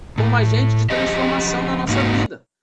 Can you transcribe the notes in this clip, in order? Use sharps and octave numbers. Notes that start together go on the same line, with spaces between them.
A2
F3 G4 D#5
G#2 A#3 D#4 F#4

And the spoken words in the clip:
como agente de transformação na nossa vida.